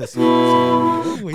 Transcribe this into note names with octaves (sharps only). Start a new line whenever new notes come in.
B2 E4